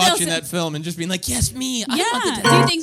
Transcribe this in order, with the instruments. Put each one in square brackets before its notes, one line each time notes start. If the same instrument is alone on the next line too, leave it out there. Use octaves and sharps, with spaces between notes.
[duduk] C#3 [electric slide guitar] A#3 B3 A#4 [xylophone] C6 C#6 F#6